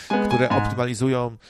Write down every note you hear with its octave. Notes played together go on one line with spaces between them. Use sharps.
G#3 B3 G#5
G#5
G#2 G#5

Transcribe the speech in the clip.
które optymalizują